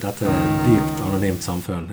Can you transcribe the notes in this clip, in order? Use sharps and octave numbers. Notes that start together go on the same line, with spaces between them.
C#2 D#3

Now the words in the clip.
Dette er dypt anonymt samfunn.